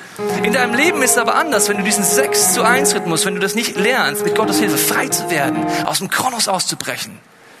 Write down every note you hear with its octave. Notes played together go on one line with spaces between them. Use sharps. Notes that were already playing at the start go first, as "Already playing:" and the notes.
G#3
F#3
G#3
C#4
C#4
C4
A#3
A#3
A#3
G#3
F#3
A#3
G#3
G#3
G#3
F#3
F3
F#3
G#3
G#3
G#3
F3
D#3
D#3
F3
D#3
F3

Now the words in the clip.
In deinem Leben ist es aber anders, wenn du diesen 6 zu 1 Rhythmus, wenn du das nicht lernst, mit Gottes Hilfe frei zu werden, aus dem Kronos auszubrechen,